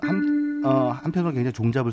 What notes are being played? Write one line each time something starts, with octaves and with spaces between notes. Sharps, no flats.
D4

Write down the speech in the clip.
한 어, 한편으로 굉장히 종잡을